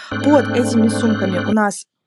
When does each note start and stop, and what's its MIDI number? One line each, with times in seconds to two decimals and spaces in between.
0.12 1.52 44
0.12 1.52 57
0.12 1.52 60
0.12 1.52 62
0.12 1.52 79
0.12 1.52 90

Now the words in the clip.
Под этими сумками у нас